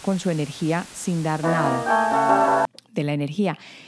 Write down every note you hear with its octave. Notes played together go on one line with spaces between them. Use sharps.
E3 B3 D#5
A#3
A3 G#4 G5
C#3 A3 F#5
G3 A3 C#4
C#3 B4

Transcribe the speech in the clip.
con su energía sin dar nada de la energía.